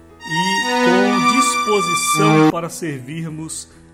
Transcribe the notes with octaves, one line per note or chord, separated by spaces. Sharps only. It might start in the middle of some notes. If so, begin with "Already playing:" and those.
A#5
B3
D6
D6
D#3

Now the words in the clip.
e com disposição para servirmos